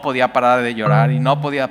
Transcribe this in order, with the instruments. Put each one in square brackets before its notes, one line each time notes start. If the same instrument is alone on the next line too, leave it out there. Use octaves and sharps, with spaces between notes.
[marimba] D3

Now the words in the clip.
podía parar de llorar, y no podía